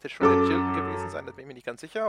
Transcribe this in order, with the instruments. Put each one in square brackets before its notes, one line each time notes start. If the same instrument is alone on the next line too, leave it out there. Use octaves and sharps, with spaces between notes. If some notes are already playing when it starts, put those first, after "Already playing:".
[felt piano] F#2 A4 D6